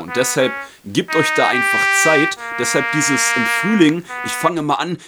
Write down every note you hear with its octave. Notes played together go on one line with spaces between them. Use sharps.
B3
C#4
D#4
G4
A#3
B3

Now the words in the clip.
und deshalb gibt euch da einfach Zeit, deshalb dieses im Frühling, ich fange mal an,